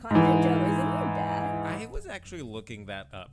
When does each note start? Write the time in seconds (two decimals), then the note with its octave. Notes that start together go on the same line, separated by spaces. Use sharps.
0.11 G#2 E3